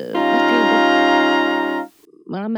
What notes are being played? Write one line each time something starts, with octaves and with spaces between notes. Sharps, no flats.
G3 C#4 D#4 F4 F5 A#5